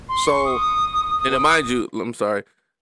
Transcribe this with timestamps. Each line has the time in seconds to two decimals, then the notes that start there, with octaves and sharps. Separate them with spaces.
0.09 C6
0.27 C#6
0.45 D#6
1.18 D#6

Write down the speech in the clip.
So And then mind you, I'm sorry,